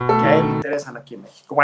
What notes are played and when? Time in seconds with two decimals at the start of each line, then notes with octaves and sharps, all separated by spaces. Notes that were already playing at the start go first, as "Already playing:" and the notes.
Already playing: B2
0.09 A3 A4
0.24 D#3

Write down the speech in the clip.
que a él le interesan aquí en México.